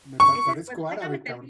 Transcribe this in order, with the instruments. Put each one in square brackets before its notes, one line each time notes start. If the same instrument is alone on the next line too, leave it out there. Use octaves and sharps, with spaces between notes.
[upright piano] C#6